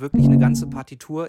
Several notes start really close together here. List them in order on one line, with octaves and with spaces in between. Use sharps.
A#3 C#3 C#4